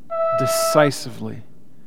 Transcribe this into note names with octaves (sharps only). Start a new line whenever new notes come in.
E5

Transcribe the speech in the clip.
decisively